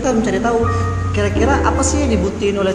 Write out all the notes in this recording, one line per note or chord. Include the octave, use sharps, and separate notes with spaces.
B3
F#2 D6 D#6 A#6
D#2 D4 E4 G4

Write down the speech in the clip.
kita harus mencari tahu kira-kira apa sih yang dibutuhin oleh